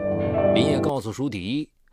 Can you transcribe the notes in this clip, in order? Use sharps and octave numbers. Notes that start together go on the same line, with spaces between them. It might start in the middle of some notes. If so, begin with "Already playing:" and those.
Already playing: G1 D5
E2
B2
E5
G3 D5
E2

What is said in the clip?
林叶告诉舒迪。